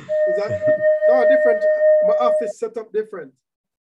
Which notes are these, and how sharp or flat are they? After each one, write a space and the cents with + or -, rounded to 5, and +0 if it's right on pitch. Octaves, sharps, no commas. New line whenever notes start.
D#5 -25